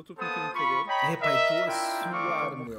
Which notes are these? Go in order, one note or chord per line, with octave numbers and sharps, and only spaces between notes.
A#3 B3 A4 C5 A5 D#6
F4 B5 C#6
C#5 D#5 G5 A#5 B5
A#4 D#5 E5
D4 E4 F4 A#4 G5
A3 C4 D5 F5 C#6 D6